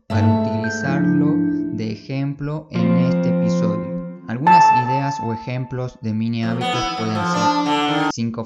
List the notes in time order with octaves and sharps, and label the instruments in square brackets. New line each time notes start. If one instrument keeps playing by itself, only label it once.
[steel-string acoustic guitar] G#2 A3 E5
[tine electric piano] G6
F3 D4 E4
[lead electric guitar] F3 C4
[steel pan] A5
[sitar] F2
B3
E4
F2
F3
D4
D3
D#3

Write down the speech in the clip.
para utilizarlo de ejemplo en este episodio. Algunas ideas o ejemplos de mini hábitos pueden ser 5